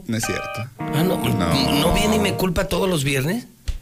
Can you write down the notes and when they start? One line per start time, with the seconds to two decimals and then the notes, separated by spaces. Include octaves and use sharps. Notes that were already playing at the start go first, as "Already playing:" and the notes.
0.23 D5 D#5 G5
0.80 D#3 F#3 A3 A#3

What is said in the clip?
No es cierto. Ah, no. No. ¿No viene y me culpa todos los viernes?